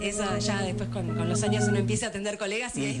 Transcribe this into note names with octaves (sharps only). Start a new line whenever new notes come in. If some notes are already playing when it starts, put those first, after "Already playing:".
Already playing: G#3 D#5
A#2
A#2
G#3 E5
A#2 F#5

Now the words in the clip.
Eso ya después con, con los años uno empieza a atender colegas y ahí es